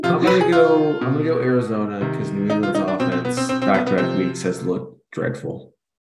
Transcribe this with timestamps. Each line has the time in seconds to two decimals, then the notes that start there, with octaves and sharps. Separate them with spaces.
0.03 C3 F3 F4
0.27 B4
0.41 G#4
0.52 F4
1.01 B2
2.01 C3 D#3
2.50 D#4
2.63 F4
2.75 D#4
2.88 D4
3.00 B2 C4
3.12 C4
3.25 B3
3.37 C4
3.49 C4
3.62 C4
3.74 B3
3.87 B3
3.98 C3 F3 C4